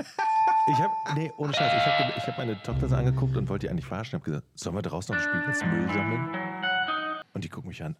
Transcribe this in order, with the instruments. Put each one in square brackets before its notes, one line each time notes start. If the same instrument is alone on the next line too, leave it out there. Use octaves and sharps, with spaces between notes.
[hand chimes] A5
A5
[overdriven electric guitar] D#5 F5
[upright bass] C2 B2
[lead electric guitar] D4
G#2
E3
F#3
F#5
D#4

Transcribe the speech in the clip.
Ich habe, nee, ohne Scheiß, ich habe ich hab meine Tochter so angeguckt und wollte die eigentlich verarschen. Ich habe gesagt, sollen wir draußen auf dem Spielplatz Müll sammeln? Und die guckt mich an.